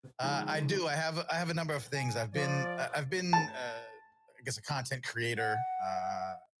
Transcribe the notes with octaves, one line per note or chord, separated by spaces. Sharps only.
D3 F3 G#3 D#4
G#5
F3 D5
A5
F#5